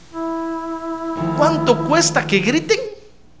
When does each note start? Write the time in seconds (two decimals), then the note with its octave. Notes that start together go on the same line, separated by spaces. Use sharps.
0.14 E4
1.16 D2 D#3 F3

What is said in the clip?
¿Cuánto cuesta que griten?